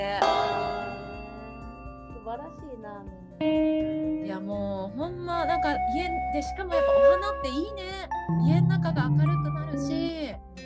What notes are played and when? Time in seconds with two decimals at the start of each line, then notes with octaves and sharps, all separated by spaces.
0.22 E4 G4 G#4 F5 D6
3.41 D#4
5.33 F#5
6.72 C#5 C#6
8.11 A5
8.29 E3
8.49 C3
8.97 D3
9.26 D6
9.73 C#4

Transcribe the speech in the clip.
え素晴らしいなみんな。いやもうほんまなんか家でしかもやっぱお花っていいね家の中が明るくなるし